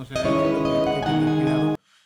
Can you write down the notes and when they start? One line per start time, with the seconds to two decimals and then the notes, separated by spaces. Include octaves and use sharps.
0.16 D#5
0.24 D#3 G#3 C#4 E4 C#5
0.45 B4
0.65 D#5
0.87 F#5
1.03 G#5
1.06 D#3 G#3 D#4 F#5
1.27 G#5
1.47 G#5